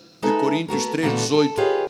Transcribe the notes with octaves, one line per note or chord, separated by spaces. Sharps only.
G#3 D#4 A4 B4 E5
A3 B3 F#4 A#4
A#2 D3 E3 A3 B3 F#4
A4
F4 G4 G#4 B4 C#5 D#5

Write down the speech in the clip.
de Coríntios 3, 18,